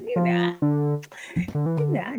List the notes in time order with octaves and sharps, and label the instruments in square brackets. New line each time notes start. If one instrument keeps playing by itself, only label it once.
[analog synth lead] F3
D3
D3
E3
D3